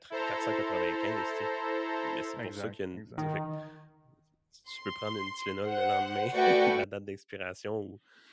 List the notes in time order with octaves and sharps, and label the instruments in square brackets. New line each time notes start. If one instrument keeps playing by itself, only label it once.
[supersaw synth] E4 A4 C5 A#5
[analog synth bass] D#3
[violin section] C6
C5 F#5
A3 F#4 B4 D5 G5 C#6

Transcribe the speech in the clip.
495, tu sais. Mais c'est pour ça qu'il y a une... tu peux prendre une Tylenol le lendemain de la date d'expiration ou